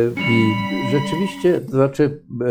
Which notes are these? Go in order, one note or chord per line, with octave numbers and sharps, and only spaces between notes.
G3 C#4 B5 C#7 F7